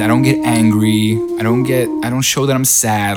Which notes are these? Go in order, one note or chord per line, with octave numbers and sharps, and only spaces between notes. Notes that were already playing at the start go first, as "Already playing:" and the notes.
Already playing: D#4
F4
F4
F4
F#4
D#4
F4
D#4